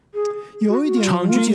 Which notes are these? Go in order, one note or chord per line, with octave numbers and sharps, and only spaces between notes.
G#4
F#4
F#4
F4
F4